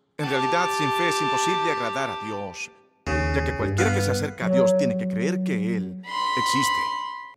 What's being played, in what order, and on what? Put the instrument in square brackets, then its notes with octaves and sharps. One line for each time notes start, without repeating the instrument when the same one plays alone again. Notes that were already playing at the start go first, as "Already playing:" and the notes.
[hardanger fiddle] G4 A5
[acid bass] D#2 [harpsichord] C#3
[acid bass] G2
[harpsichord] B3 F5 B5
[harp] F#3
[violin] B5 C6